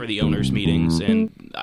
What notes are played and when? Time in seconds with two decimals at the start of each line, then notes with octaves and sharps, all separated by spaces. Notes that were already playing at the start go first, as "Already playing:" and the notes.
0.21 D#2
0.38 C2
0.65 E2
1.08 A3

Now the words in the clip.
for the owners' meetings, and